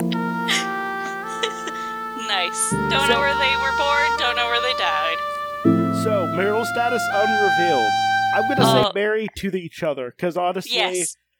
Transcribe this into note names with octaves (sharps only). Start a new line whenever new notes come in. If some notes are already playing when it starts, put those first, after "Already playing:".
Already playing: F3 A#3 E4
A#4
G4
A4
D2 D3 G3 A#4
D5
A2 F3 C4 E4 E5
F5
G5
C3 G3 C4 F4